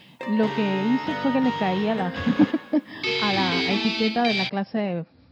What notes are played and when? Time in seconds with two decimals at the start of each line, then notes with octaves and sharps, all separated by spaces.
0.21 C5 D5 A#5
0.43 C#3 A3 D4 G4 A4
1.07 G2 D3 B3
1.41 E2 A#4
1.98 A#3 C4
2.16 G#3 B3 D4 C#5
3.04 C#3 F#4 A4 A#4
3.34 G#2 C4 C#4 E4 F4
3.52 C4 E4 G4 A4 F#5
3.71 A3 A#3 E4
4.25 B2 G5